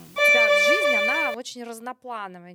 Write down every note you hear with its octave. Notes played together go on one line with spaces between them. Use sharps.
D5
D5
D5